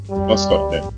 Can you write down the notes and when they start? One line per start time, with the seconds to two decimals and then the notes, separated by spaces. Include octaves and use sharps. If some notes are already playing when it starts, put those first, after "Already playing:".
0.10 G3